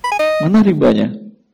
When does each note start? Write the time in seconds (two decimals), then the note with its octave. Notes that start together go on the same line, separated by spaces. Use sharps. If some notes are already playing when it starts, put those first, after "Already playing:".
0.04 B5
0.12 G#5
0.19 D#5